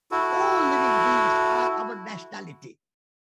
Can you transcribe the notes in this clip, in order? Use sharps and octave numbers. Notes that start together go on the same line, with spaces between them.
E4 F#4 A4